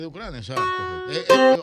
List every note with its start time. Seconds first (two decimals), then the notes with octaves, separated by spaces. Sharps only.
0.57 F#4
1.30 C4 G4 C5